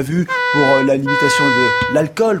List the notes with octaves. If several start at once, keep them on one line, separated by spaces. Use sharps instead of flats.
C5
B4
B4